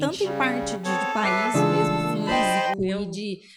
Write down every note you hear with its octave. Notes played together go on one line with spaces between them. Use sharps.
C#3 G3
B3 C4 A4 C#5
F#3 B4 E5 D6 C7
C#3 E3 G#3 D4 F4 G#4 E6
C5 D#5 G5 A5 B5